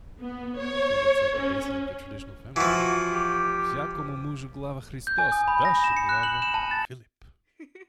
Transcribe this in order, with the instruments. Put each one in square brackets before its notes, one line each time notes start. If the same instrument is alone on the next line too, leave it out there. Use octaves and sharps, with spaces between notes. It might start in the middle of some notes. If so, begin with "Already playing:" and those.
[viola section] B3
C#5
C#4
[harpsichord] E3 F3 [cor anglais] F#4
[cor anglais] G4
[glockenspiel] G6
G#5
D#6
B5
A#6
E7
C#7
F#6
F#7
E7
A5
A6